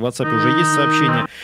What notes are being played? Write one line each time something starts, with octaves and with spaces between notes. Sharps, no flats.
D#3 D#4
D#3
C4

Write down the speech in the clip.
в WhatsApp уже есть сообщение,